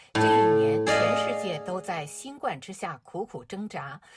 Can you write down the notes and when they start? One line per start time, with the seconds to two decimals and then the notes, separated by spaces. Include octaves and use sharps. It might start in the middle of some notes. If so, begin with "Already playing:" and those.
0.15 A2
0.86 G#4 D5 D#5 F5